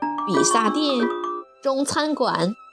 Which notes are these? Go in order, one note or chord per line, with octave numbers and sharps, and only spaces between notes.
D4 A#5
D6
F4 G#4 C#5 D6
C#6
D4 E6
D#6
F4 G#4 C#5
D#6
D6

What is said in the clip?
比萨店、中餐馆、